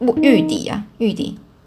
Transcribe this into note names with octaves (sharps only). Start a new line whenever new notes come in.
D#4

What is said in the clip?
玉邸啊，玉邸。